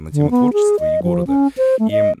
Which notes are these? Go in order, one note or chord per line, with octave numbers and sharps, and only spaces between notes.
D3
B3
G#4
D#5
F3
C#4
C5
A3
D#5